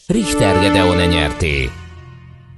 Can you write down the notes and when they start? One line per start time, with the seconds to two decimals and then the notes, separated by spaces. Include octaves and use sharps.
0.12 D4 A4